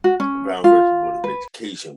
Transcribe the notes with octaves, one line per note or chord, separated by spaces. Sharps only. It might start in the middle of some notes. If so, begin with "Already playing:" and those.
F#4
C#4
F4
B4